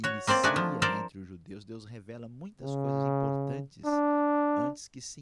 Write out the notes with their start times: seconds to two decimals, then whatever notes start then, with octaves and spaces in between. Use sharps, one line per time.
0.04 F#4 C#5
0.27 A#3 C4 C5 D5
0.43 A3 D4 D#4 F#4 D5 G#5
0.56 F3
0.82 A4 A#4 C5 D5
2.62 C#3
3.85 D4